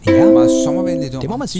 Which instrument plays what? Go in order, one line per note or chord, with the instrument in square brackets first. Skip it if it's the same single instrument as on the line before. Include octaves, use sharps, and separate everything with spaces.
[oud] C4 E4